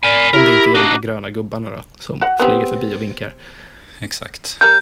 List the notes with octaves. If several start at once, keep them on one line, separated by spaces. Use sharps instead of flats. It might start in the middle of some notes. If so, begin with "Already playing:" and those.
A#4 D5 G#5 B5
E4 G4 A#4
D4 D#4 F#4 D6
F#4 F#5
B3 C4 G4
G3 A#4 G6